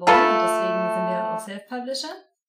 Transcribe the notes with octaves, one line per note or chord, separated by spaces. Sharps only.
A3 F4 A4 B4